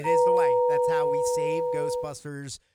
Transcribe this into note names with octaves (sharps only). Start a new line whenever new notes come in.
B4 A#5